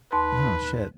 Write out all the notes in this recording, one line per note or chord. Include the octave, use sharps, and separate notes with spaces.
D#2 B4 A5 C6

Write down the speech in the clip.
Oh shit!